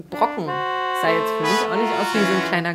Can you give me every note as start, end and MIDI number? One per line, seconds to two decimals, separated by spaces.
0.11 0.37 62
0.48 1.03 66
0.48 1.48 72
1.07 2.03 57
1.42 1.63 59
1.42 1.63 68
1.42 1.63 71
1.75 2.52 65
1.75 2.52 66
1.75 2.14 82
2.14 2.59 52
2.14 2.50 61